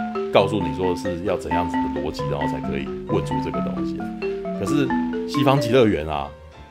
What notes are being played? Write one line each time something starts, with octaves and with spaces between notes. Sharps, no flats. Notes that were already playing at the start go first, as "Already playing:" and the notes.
Already playing: A3
G4
D3
C4
C4
C5
G4
C4
C4
C5
D3
C4
G3
F#4
D3
C4
F#3
E4
A3
G4
F#3
E4
B3
A4
D4
D5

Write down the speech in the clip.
告诉你说是要怎样子的逻辑，然后才可以问出这个东西。可是西方极乐园啊，